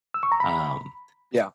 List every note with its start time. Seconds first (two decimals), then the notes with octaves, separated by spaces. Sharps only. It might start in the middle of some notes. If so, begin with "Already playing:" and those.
0.14 E6
0.23 C#6
0.32 A#5
0.40 B5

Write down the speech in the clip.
Um, Yeah.